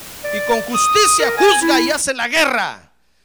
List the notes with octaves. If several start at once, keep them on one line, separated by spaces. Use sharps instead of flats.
D5
D#6
A#4
G#5
E4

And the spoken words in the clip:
Y con justicia juzga y hace la guerra.